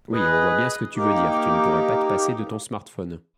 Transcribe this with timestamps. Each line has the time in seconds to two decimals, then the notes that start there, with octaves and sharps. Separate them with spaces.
0.13 G#4 B4 D#5
0.95 A#3 D#4 G4